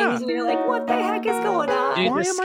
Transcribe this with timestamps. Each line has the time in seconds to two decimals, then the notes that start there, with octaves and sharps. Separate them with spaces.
0.09 A#3
0.29 E4
0.48 D#4 F#4 C#5
0.68 A#3
0.88 A#3 D#4 F#4
1.08 A#3
1.27 A#3 F#4 A#4
1.47 C#5
1.68 G#4 B4 C#5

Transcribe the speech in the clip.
things, and you're like, "What the heck is going on?" Dude, Why the am I